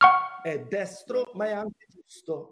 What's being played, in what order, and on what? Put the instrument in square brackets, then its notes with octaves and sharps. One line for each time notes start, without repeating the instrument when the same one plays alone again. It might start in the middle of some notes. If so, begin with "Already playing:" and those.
[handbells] F#5 C#6 F6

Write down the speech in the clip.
è destro, ma è anche giusto.